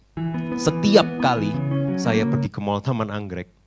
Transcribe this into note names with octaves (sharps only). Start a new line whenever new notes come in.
E3
B3
B3
E3
E3
B3
B3
E3
C#3
C#4
F#3
A#3
C#3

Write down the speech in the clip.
setiap kali saya pergi ke Mall Taman Anggrek,